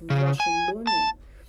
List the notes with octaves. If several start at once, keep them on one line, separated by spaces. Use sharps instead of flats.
C#3
G#5
A5